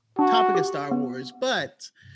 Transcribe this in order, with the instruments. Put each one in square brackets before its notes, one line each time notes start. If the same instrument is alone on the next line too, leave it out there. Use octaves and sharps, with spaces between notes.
[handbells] D4 [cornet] F#4
[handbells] G4
B3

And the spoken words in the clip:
topic of Star Wars, but